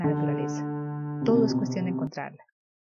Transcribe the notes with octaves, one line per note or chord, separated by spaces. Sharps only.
D3
C3
B2
C3
B2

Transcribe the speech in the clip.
la naturaleza. Todo es cuestión de encontrarla.